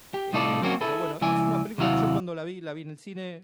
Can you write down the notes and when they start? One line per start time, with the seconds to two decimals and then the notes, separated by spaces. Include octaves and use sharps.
0.14 G4
0.33 C2 A2 D#4 F4 A4 D5
0.63 F#3 A#3 C4 C#4 F#4
0.81 E4 G#4 A4 B4
1.21 C#2 F3 E4 D5 G#5
1.78 D#2 C3 F#3 E4 F5 F#5